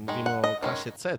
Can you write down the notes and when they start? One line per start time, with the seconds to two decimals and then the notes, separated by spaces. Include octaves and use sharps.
0.08 D#3 G#3
0.26 F#5
0.44 D#5
0.62 D#3 G#3 C#4